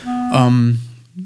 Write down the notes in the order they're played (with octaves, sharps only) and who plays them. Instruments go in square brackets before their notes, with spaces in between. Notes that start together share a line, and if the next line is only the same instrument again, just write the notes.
[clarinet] B3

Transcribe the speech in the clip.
Ähm,